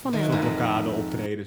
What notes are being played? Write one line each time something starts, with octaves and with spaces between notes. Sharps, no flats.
D#3
E3
G#2
F2